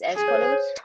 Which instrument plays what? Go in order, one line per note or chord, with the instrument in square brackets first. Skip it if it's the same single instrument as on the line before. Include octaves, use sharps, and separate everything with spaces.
[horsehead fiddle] G#4
[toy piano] C#5
C5
C#5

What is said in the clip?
as follows.